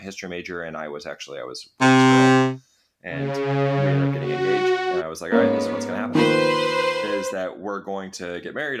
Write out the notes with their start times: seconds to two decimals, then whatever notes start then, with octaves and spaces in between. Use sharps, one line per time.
1.81 C3
3.08 C#3
4.18 F#4
5.32 G#2 A#3 B3 C#4
6.15 D#3 F3 A#3 B4 C5